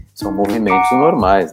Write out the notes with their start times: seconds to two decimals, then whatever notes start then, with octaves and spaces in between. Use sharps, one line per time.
0.21 D#4
0.68 F#5 A#5 D6 C#7 D7